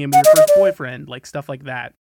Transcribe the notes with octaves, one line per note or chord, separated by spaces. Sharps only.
F#5
D#5
D#5
D5